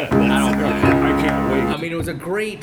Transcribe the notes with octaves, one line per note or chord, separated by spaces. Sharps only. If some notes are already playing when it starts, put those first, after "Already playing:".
C#2 C#3 G#3
C#2 C#3 G#3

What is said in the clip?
I don't buy it. I can't wait. I mean, it was a great.